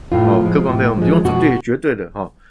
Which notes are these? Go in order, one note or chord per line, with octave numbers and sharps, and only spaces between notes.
A2 F4
F3 G#3
A2
F3 G#3
B2 F#4